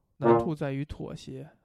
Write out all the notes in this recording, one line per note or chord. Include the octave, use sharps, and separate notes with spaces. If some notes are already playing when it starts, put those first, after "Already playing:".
A#2